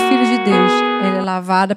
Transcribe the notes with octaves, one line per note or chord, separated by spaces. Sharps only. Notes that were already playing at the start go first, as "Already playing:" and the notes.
Already playing: A#3 F#4
B3 G#4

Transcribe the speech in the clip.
filho de Deus, ela é lavada